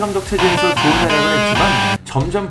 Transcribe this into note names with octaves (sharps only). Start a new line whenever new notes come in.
B1 F2
D4
A#2 F#3
G#3
G#2 G3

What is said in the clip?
감독 체제에서 좋은 활약을 했지만 점점